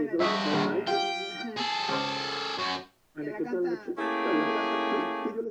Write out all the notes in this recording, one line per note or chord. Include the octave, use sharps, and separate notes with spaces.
G2 F#4 D#5 E5
A#1
F4 G4 G5
G#4 A4
C#2 C5
F#2 F#4
A3 A#3 C#4 E4 G4 G#4